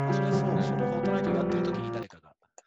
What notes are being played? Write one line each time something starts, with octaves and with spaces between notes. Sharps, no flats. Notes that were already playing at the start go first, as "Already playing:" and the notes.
Already playing: C#3 G#4
G3
G#1
G#1
B3
G3
A#1
A#1
A#2